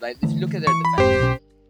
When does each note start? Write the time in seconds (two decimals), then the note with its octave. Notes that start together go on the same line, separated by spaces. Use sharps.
0.23 D3 E3 A3
0.67 E3 C#6
0.85 B5
0.98 F1 G#2 C4 G4 C5
1.19 B1 B2 C#4